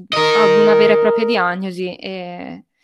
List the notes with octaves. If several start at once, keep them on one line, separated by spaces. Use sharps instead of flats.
A#4 D#5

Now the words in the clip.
ad una vera e propria diagnosi e